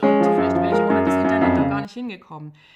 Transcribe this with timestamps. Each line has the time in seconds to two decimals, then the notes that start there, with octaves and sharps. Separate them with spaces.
0.02 G#3 C#4
0.20 F3
0.25 G#4
0.37 F#2
0.54 F3
0.72 G#3 A#4
0.90 F#2
1.06 F#2
1.24 F#2
1.41 F2
1.58 C#3